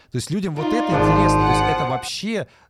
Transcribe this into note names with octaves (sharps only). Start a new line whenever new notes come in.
D#4 F4 D5
G#1 F3 D4
F#5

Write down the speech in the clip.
То есть людям вот это интересно, то есть это вообще